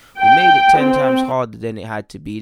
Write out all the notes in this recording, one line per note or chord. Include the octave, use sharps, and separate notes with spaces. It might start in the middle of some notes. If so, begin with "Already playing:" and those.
G5
C4